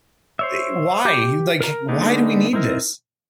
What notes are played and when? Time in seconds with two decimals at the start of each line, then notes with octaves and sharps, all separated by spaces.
0.39 C5 C#5 E5
1.05 G4 G5 D6 G6
1.61 A#4 A#5
1.88 D3 G#3 A#3 B3 D#4
2.53 C4 D#4 E4 A#4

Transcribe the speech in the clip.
eh, why, like, why do we need this?